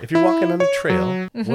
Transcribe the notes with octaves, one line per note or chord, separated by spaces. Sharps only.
E4
C#5
F#3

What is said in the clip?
If you're walking on a trail, what Mm-hmm.